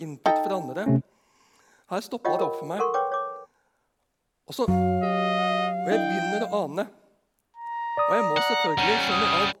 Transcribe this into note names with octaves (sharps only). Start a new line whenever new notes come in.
D#4 A4 G5
C3 A3 C#4
F4 G4 C#5 D#5 F#5 G5
A#4 B5
A4 A#4 F#5 C6 C#6
B4 C#5 G5 D6
C#5 D6
F#2 F#3 F5
G4 D#5
D4 E4 D#5 G5
A#5
D5 D#6
F#5
G3 C#4 F#5
D#6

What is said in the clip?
input fra andre. Her stoppa det opp for meg. Og, så, og jeg begynner å ane. Og jeg må selvfølgelig, som i alt,